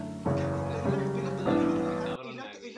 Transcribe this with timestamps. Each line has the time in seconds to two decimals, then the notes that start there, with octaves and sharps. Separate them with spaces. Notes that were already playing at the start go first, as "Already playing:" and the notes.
Already playing: F#2 D3 A3 E4
0.26 F#1 E2 C#3 E3
0.85 F#2 C#3 G3
1.45 A1 G2 E3 B3 D4